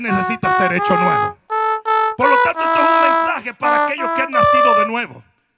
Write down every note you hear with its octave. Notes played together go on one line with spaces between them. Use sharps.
F#4
F#4
G#4
A4
A4
B4
E4
D4
E4
D5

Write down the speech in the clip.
necesita ser hecho nuevo. Por lo tanto, esto es un mensaje para aquellos que han nacido de nuevo.